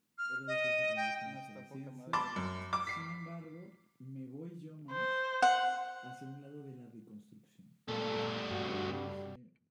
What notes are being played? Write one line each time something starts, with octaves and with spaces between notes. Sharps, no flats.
F6
D#5
G5
A5 B5 C6 D6 A6
F#2
D6
B6 C7
C5
F#5
A#2 G3 A3 A4
G2 F#4
G3